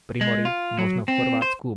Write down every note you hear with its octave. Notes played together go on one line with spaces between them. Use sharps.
G#3
F4
F#3
C4
C5